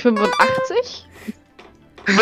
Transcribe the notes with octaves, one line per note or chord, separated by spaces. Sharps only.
C#5
B4
D6
C5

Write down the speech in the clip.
85?